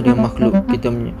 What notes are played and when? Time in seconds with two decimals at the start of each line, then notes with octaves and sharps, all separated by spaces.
0.06 B3
0.18 A3
0.41 A3
0.53 G3
0.68 B3